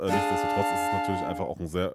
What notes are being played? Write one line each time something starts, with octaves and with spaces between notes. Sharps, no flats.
D4 G#4 F5 A5